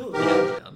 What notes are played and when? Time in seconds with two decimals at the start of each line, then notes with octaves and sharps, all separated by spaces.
0.13 G#2 E3 G4 A#4
0.41 E3